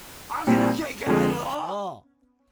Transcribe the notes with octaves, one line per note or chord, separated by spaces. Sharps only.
A#1 A#2 G3 C4
F2 D3 F3 G#3